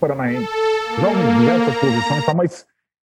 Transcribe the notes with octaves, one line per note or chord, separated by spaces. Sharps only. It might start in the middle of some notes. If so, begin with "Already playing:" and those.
A4
A#3
A#5